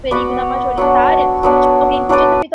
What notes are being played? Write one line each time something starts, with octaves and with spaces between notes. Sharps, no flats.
B3 F#4 B4 D5
F#3 B3 D4
F#3 B3 D4
F#3 D4 B4 D5